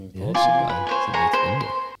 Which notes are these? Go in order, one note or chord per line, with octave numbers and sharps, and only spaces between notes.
F4 G#5 D6
B4
C5 C#5 G#5
G#4 C#5 G#5 A#5
C5
C6